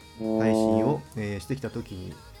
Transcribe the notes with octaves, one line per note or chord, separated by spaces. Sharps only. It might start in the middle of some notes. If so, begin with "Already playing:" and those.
A2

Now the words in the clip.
配信を、え、してきた時に